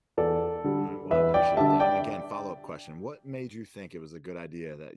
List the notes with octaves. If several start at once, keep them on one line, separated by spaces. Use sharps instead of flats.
E2 A4 D5
D3 G3
E2 B4 E5
D5 G5
D3 G3 E5 A5
D5 G5